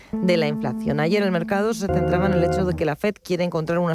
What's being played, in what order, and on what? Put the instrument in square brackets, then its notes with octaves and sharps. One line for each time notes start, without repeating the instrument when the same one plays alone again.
[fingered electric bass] A3
[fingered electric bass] E2 D#3 [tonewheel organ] F#4 C5 F5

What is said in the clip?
de la inflación. Ayer el mercado se centraba en el hecho de que la Fed quiere encontrar una